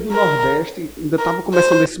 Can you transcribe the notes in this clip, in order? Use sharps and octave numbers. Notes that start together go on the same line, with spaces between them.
A#4
A#4
C5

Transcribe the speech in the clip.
do Nordeste, ainda estava começando esse